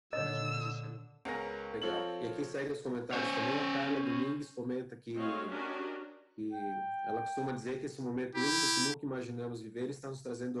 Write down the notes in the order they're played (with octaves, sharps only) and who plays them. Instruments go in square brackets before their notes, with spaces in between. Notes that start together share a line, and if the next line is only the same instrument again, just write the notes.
[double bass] A#2 D3 [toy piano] C#5 D#5 [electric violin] E6
[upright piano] C#2 B3 C#4 A#4 A#6
F3 C4 F4 A4 C#5 F#7
[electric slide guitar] C#4 C5 C#5
[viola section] A3 C4 F#4 C#5 D#5 F5
C#4 D4 F#4 G4 A#4 D#5
[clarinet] G5
[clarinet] E4 [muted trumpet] G4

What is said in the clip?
Mais ou menos isso, Alio. Legal. E aqui segue os comentários também. A Carla Domingues comenta que, que ela costuma dizer que esse momento único que nunca imaginamos viver está nos trazendo